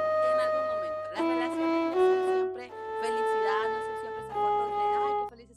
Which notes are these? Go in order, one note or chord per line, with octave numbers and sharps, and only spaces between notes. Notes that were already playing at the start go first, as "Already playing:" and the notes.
Already playing: D#5
E4
E4
F#4
A4
G#4
G#4